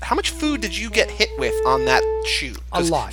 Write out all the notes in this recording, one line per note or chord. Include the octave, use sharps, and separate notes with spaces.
E4
G#3
A4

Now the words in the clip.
How much food did you get hit with on that shoot? A lot.